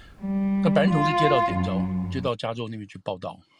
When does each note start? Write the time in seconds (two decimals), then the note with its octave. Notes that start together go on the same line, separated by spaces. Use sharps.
0.22 G3
0.91 F4
1.53 F#2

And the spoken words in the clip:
那白人同事接到点招，就到加州那边去报道。